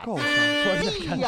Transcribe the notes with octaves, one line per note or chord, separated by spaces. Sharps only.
D4 D5